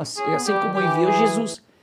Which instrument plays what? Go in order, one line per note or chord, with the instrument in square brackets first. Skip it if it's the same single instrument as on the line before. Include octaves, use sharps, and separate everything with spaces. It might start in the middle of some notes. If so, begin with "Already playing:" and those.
[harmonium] C#4 [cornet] G#4
[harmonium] B3
[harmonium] G3 [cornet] G4
[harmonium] D#3
[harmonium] E3 [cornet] G4
[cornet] G#4